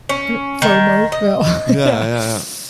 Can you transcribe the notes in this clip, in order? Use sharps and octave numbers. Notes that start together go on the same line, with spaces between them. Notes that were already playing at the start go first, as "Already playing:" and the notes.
C#4
D#3
D#5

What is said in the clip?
eh, FOMO wel. Ja, ja, ja.